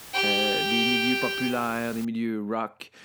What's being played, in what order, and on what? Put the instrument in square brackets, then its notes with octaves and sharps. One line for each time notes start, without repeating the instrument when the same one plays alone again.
[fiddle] G4 G5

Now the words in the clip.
euh, des milieux populaires, des milieux rock.